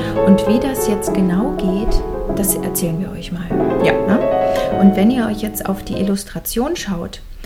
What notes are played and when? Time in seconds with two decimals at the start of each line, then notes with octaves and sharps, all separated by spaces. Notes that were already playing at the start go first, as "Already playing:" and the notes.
Already playing: A2 E3 G#3 G#4 C5
0.16 A4 C#5
0.46 G#4 C5
0.77 F#4 A4
1.07 F#2 D#3 G#3 E4 G#4
1.38 F#4
1.58 E4 G#4
1.68 E4 G#4
1.78 F#4
1.88 E4 G#4
1.98 F#4 A4
2.13 G#4 C5
2.28 F#2 C#3 E3 G#3 E4 G#4
2.49 E4 G#4
2.59 F#4
3.50 C3 D#3 F#3 A3 F#4
3.60 E4 G#4
3.70 G#4 C5
3.80 A4 C#5
4.10 C5 D#5
4.21 C#5 E5
4.31 D#5 F#5
4.41 C#5 E5
4.56 C5 D#5
4.72 G#2 F#3 A3 D#5 F#5
5.92 E3 A3 C5 D#5